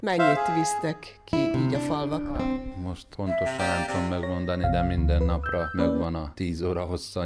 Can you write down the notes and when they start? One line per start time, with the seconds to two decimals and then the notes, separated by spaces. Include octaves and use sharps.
0.19 C5 E5 F5
0.36 G#4
1.33 E4
1.54 C3
1.75 D4
2.40 C4
3.27 E5
3.45 C3
3.59 A#3 G4 D5
3.87 C3 D5
4.23 C#5 A#6
4.63 A#1 F2 C3 F5
4.97 D2
5.21 B4
5.44 E6 G6
5.78 A#3 C#4 B4 D5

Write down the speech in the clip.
Mennyit visztek ki így a falvakra? Hát most pontosan nem tudom megmondani, de minden napra megvan a 10 óra hossza.